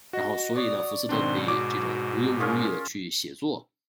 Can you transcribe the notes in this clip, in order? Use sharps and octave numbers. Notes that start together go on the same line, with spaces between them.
F#4 D#5
C#5 D5 D#6
G#2 B2 D#3 C4 D4 C6
F#4 C#5 D6
C#4 F4 G#4 A#4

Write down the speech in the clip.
然后所以呢，福斯特可以这种无忧无虑的去写作